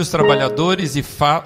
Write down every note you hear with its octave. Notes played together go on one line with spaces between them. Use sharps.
G#3 A#5